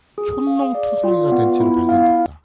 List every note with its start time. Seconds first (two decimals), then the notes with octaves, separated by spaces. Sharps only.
0.18 G#4
0.47 F5
0.75 D5
1.03 F4
1.32 B3
1.60 E4
1.89 F5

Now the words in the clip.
촌농투성이가 된 채로 발견됐다.